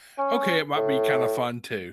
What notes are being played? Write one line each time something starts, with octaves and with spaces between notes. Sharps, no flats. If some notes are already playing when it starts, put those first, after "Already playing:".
C#4
A2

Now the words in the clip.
okay, it might be kind of fun too.